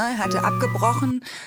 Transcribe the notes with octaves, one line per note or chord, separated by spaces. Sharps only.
A#2 F#3 D#6
D6
B5
D6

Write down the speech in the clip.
Er hatte abgebrochen,